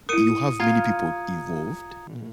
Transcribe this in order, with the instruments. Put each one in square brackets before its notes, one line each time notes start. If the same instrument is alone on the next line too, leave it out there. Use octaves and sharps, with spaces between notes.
[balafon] E4 A#4 [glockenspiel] D#6 C#7 D#7
[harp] F4 [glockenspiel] A#5 G#6